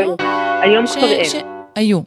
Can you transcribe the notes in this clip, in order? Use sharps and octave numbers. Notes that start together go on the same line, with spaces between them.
G2 F#4